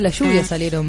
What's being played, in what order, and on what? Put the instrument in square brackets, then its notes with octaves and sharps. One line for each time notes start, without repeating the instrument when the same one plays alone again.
[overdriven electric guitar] F#3